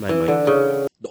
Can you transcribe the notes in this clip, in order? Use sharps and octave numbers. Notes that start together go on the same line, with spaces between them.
E3
D3
C#3